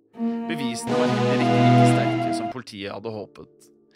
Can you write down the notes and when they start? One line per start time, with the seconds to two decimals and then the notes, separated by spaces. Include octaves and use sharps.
0.16 A#3
0.87 B2 G#3 B3
1.38 E4 F5